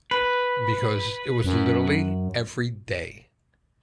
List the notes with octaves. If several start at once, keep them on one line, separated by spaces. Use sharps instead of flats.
B4
F#2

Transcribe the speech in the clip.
Because it was literally every day.